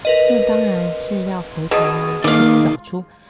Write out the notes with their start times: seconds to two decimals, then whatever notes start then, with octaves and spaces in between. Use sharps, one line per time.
0.05 A#4 B4 D#5
1.71 B2 G#4 D#6
2.24 D#3 A#3 D5 F5